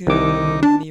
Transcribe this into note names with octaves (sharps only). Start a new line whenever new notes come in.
C2 D#3 D#4 D6
D4 A5